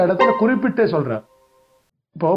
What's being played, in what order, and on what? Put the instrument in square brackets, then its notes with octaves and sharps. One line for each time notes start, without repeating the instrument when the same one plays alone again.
[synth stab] G4 C5 A#5 C6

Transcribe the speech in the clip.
இடத்துல குறிப்பிட்டே சொல்றார். இப்போ